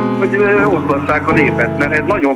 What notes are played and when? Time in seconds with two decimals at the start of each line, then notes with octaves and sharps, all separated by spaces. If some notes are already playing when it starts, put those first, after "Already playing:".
Already playing: B2 G#3 C4
0.55 F#1 F#2 D3
1.31 F#2 C#3 E3 A3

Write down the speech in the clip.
hogy oszlassák a népet, mert ez nagyon